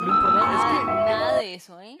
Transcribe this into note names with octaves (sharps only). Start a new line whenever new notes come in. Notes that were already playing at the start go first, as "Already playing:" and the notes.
Already playing: D#6
E6
E6
C#6
C#6
E5
D#5